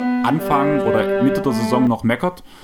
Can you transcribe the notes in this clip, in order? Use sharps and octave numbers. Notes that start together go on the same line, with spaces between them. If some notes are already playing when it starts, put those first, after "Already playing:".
Already playing: B3
G3
A3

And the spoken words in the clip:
Anfang oder Mitte der Saison noch meckert,